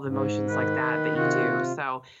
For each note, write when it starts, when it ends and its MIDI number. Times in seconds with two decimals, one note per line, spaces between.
0.05 0.74 44
0.49 1.78 51
0.49 1.16 71
1.16 1.72 48
1.16 1.72 65
1.16 1.61 66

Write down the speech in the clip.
the motions like that that you do. So